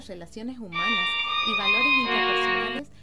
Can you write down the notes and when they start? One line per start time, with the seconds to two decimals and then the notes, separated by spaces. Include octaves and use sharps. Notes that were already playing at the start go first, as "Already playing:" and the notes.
0.74 A#5 D6
1.27 D#6
1.60 C6 D#6
2.06 A#3 F#4